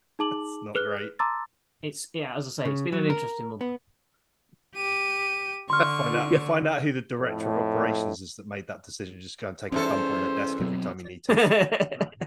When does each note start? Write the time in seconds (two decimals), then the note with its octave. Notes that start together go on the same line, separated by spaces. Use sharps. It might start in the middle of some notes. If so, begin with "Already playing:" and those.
0.19 D#4 G#4 A5 D6 F#7
0.74 G#4 B4 F6 F#6 G7
1.19 A5 A#5 C6 D6 E6 A6
2.65 C#3
2.92 F#3
3.10 A#4
3.61 B3
4.76 G4 D#7
5.70 D3 C6 C#6 F6
7.19 F2 A2
9.72 E2 G2 C#4 A4 C5
10.60 B2 F#3 C4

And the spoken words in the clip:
That's not great. It's yeah, as I say, it's been an interesting month. Find out Yeah. find out who the director of operations is that made that decision. Just go and take a dump on their desk every time you need to.